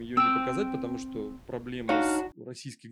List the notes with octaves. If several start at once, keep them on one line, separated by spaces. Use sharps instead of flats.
C4 G5 E6
D4 D#4 F#4 C#5 F5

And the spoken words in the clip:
ее не показать, потому что проблемы с российских